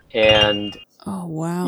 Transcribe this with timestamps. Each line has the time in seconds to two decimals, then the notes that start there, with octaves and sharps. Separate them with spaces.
0.23 D#7
0.29 F7
0.35 G7
0.41 F7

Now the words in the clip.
And oh wow.